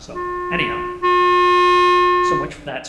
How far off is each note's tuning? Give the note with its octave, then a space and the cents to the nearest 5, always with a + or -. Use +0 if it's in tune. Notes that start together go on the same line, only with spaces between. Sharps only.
F4 +40
F4 +45